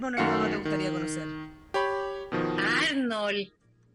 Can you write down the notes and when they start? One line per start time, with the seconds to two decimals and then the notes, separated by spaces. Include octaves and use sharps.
0.17 F#2 D#3 A3 F#4 F5 C#7
0.65 D#3
1.74 G4 C#5 B5
2.32 B2 D#3 F3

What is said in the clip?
mono animado te gustaría conocer? Arnold,